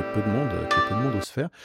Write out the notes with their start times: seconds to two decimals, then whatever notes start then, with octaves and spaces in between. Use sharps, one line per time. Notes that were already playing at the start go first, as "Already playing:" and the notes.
Already playing: A2 G3 C4 G4
0.71 D5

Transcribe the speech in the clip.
peu de monde, que peu de monde ose faire.